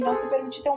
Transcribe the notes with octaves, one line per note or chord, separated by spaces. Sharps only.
C5
A4
G#4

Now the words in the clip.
não se permitir ter um